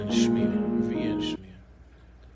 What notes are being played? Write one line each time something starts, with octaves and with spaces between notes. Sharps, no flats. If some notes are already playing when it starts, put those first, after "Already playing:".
Already playing: G#3
A#2
G#3
A#2
D#4